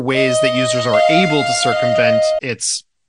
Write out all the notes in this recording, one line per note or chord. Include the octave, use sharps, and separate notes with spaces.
D#5
F5
D#5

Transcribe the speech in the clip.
ways that users are able to circumvent its